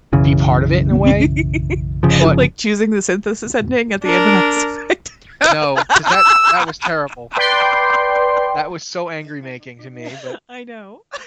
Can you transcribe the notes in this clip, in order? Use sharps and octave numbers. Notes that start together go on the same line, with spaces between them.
B1 F#2 C#3 E3
G1 C#3 F3
D4 A#4
E6
B4 D5 G5 C6